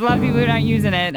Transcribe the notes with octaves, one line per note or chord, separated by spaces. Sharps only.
G1 C#2 G2 D3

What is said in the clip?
a lot of people who aren't using it.